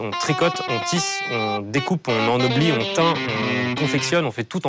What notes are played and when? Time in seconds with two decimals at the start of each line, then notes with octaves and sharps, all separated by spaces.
0.13 F4
0.28 F#4
0.41 F#4
0.55 F#4
0.68 F4
0.82 F4
0.97 G4
1.79 F#4
2.10 D4
2.19 C#4
2.40 C4
2.50 A#3
2.61 A3
2.81 G3
3.01 D3
3.16 C3
3.29 C3
3.36 A#2
3.43 B2
3.77 C#3
3.83 C3
3.98 C3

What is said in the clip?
On tricote, on tisse, on découpe, on ennoblit, on teint, on confectionne, on fait tout